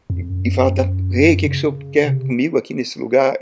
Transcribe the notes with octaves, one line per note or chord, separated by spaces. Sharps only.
F2
F#2
C#3
C3